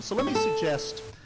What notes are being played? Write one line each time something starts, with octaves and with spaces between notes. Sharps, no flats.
C#5
G4
A4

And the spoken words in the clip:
So let me suggest